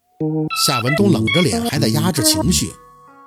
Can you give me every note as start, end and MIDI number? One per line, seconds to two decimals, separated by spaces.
0.20 0.47 51
0.50 0.81 88
0.87 0.97 76
1.00 1.27 45
1.27 1.43 85
1.52 1.69 58
1.77 2.09 45
2.17 2.41 63
2.43 2.59 38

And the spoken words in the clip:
夏文东冷着脸，还在压制情绪。